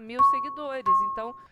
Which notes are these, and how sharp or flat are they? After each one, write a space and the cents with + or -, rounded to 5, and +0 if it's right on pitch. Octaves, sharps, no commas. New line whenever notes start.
C#6 -5
C#6 -45